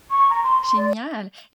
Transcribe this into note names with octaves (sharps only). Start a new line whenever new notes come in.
C#6
A#5
C6
C6
D5